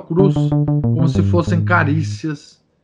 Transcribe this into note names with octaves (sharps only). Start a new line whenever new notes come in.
D3
D3
D3
D3
A#2
C3
G2
G#2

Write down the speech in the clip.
cruz como se fossem carícias